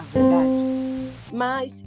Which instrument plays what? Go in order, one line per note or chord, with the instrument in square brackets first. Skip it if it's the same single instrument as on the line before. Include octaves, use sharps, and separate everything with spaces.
[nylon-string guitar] C4